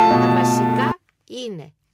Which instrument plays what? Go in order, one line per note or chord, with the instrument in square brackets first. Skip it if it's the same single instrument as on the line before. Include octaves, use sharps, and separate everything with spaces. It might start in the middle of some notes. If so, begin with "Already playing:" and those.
Already playing: [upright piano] A3 F4 A4 [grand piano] A5
[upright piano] B2